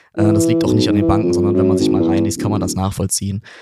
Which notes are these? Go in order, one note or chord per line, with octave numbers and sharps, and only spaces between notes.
E3
B1
G#2
E3
F2
F#2
G#1
E2
D1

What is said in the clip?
Äh, das liegt auch nicht an den Banken, sondern wenn man sich mal reinliest, kann man das nachvollziehen.